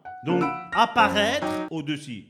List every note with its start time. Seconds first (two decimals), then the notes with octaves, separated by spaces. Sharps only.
0.05 F#5
0.29 C#3 A#3 D4
0.41 F5 F#5 B5 E6 D7
0.72 F6 A#6
0.98 F#2 C5 A5 B5
1.42 F#3 D#4 C#5 G5 D6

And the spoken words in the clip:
donc apparaître au-dessus.